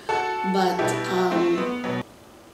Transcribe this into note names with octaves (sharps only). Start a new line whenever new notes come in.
F#4 A4
B2 G3 E4 G4
A3 C4
B3
B2 F#3 B3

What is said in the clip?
But um,